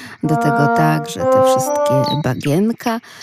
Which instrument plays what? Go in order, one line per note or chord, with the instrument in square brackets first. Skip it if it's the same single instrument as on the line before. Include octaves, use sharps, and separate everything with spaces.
[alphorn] A#3
C4
D4